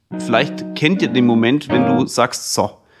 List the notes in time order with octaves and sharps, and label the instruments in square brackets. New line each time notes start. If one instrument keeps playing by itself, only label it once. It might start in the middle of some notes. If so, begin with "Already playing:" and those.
[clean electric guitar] F#3 D#4
G#3 A#3 D4
[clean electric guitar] G2 E3 A3 [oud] A#3 C#4 D#4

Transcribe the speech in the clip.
vielleicht kennt ihr den Moment, wenn du sagst, so,